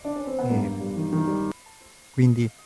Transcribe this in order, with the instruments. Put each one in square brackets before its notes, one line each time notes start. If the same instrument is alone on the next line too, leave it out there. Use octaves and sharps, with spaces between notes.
[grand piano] D4
C#4
C4
B3
G2 A#3
G2
G3
D#3
D#3
G3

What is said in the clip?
E quindi